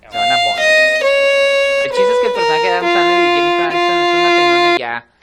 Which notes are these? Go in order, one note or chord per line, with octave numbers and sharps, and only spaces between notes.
F5
D#5
C#5
B4
A#4
F4
F4